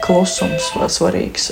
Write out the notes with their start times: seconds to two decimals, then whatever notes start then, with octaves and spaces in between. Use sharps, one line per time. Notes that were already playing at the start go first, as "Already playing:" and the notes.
Already playing: E5
0.38 C5
0.60 B5
0.71 A5